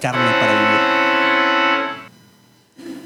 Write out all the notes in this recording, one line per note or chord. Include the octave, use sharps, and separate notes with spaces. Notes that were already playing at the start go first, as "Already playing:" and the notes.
C4 C#4 E4 A4 F#5